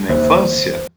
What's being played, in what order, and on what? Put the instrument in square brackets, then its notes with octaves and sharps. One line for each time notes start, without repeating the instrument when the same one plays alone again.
[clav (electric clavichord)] D#2 E5 [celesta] C5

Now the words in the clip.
na infância,